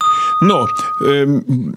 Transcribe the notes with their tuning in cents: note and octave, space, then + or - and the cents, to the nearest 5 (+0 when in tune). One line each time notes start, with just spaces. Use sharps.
D#6 -5